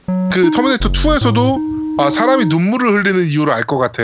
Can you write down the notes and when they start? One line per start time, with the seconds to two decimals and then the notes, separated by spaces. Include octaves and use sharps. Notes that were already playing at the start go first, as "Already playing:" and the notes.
0.08 F#3
0.43 D#4
0.80 F#1
1.21 A2
1.56 D#4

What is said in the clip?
그 터미네이터 2에서도 아 사람이 눈물을 흘리는 이유를 알 것 같아.